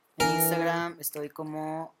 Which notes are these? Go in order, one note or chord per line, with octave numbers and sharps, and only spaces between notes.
E3 D4 G#4 A#4 G#5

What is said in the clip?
En Instagram estoy como.